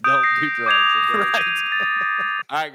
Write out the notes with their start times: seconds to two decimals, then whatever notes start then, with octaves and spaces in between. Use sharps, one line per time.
0.04 D#6 G6 D7
0.23 A#6 C7
0.66 D6 G6 G#6 C7 F7
1.38 D#7
1.72 A6